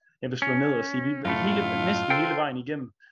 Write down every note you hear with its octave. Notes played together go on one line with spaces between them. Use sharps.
C#4
F#2 A2 A3 F4
A4 C5 G5